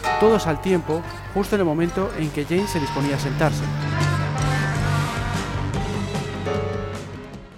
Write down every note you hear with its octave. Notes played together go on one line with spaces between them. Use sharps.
F#4 G#4 A4 D#5
D2 A#5
G#4 A4 C#5 D5 F#5